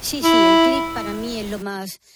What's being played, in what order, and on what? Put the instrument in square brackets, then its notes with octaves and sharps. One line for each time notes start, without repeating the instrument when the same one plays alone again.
[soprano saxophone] E4